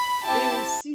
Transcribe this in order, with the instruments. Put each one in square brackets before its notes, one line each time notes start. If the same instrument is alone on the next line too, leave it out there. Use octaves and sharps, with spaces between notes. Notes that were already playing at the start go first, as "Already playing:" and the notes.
Already playing: [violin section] B5
C4 E4 G4 A5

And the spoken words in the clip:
et aussi